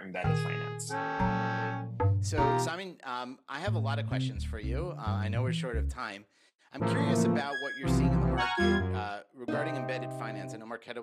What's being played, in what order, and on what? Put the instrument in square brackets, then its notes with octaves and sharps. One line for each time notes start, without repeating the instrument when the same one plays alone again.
[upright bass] A#2 D#4 [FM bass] D#3 [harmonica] G#4
[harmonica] C#4 A4 G5
[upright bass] A#2 F3 [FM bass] F#3
[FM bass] G2
[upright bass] B2 E3 [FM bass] D#4 [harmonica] F4 G4 A#5
[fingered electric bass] A2
C3
D1
C2
D3
G2
A#2
E3
C#2
[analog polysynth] A2 C#3 E3 F3 A3 A#3
G#6
B1 C3 E3 F3
F#5 G#5 A#5 C#6 F6
E2 G3 F4 G#6
F#2
[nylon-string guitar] C3 D#4